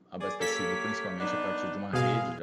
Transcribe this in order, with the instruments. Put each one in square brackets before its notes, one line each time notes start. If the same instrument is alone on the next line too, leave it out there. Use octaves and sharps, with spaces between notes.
[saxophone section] G#4 D5
[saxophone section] A#3 G4 C#5 [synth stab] A4 B6
[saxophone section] B3 D4 D#4
[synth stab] B2 F5 [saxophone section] G#3 G#4